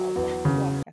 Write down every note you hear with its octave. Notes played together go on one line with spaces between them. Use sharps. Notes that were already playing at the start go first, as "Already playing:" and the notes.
Already playing: F#3
E2
C#3